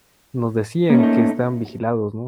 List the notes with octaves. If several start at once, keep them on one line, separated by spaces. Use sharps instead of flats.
A3 A#3 C#4 D#4